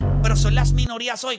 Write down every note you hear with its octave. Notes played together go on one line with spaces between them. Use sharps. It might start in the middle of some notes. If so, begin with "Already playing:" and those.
F#1